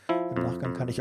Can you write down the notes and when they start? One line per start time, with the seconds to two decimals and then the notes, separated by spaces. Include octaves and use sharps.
0.09 F3 E4
0.36 F2
0.65 F2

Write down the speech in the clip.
Im Nachgang kann ich